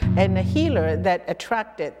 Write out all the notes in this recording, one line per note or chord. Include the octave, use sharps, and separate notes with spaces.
F#2 A#2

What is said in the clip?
and a healer that attracted